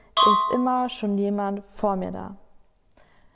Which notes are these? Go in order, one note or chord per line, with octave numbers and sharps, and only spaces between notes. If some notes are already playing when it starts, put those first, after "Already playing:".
E5 C6 C#6 D#6